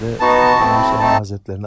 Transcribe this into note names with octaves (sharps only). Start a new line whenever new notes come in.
B3 D#4 F#4 A5
A3 C4 E4
A3 C4 D#4 A5